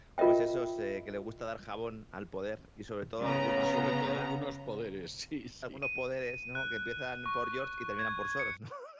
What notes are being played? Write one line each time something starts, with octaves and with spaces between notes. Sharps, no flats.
F4 A#4 D#5 E5 G5
C#3 B3 A#5
D#7
F#6
C#6
G#6
C#7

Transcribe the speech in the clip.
Pues esos eh, que le gusta dar jabón al poder y sobre todo algunos... sobre todo ¿verdad? algunos poderes, sí, sí. algunos poderes, ¿no? Que empiezan por George y terminan por Soros, ¿no?